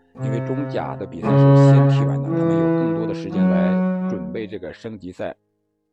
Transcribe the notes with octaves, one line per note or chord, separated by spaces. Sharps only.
C3
C#3
E3
F#3